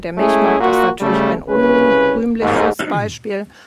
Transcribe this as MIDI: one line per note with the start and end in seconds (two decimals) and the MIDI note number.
0.18 0.56 56
0.18 0.56 57
0.18 0.56 61
0.18 0.56 64
0.18 0.56 68
0.59 0.88 46
0.59 0.88 66
1.00 1.31 49
1.00 1.31 55
1.00 1.31 57
1.49 2.16 36
1.49 2.16 49
1.49 2.16 61
1.49 2.16 71
2.40 2.69 39
2.40 2.69 44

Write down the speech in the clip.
Der Milchmarkt ist natürlich ein unrühmliches Beispiel.